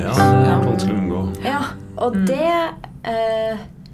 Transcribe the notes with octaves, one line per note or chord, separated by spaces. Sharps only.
G2 G4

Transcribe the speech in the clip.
Ja, det er vanskelig å unngå. Ja, og Mm. det eh,